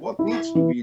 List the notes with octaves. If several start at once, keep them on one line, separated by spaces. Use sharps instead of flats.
E4
E3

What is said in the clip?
what needs to be